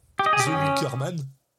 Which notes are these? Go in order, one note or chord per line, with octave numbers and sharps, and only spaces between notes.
G4
D#5
G#4
G4
C#4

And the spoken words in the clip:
The Oui. Wicker Man,